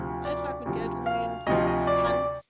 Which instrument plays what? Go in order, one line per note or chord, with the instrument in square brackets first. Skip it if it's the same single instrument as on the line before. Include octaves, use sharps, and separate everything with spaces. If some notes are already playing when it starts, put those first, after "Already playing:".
Already playing: [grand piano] D2 C3 F3
D5
D2 C3 F3
F5
D2 C3 F3 D#5
D#5
D5
D5